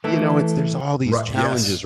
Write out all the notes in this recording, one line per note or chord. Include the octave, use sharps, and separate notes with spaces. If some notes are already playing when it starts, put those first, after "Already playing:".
E3 A3 E4 A4